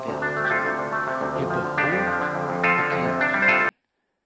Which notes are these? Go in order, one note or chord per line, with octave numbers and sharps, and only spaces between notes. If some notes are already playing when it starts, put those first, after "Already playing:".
Already playing: C3
D2
D4
A3
G4
C3 F4 A4
D2
D4
A3
C3
D2
F2
F3
D3
F2 D4 G4
F2
F3
D3
F2
F2
F3 F4 A4
D3
F2
C3
D4
G3
C5
C3 F4 A4